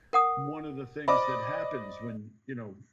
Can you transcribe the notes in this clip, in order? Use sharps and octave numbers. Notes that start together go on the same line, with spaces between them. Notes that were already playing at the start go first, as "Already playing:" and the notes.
A#4 F#5 D#6
C5 D5 D#5 B5 D6